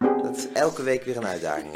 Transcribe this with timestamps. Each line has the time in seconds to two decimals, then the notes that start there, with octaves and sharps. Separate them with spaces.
0.01 B3 C4 D4 G4 G#4